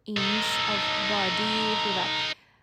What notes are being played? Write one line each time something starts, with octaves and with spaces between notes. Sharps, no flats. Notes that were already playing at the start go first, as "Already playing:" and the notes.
D#4 A4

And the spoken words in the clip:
inch of body คือแบบ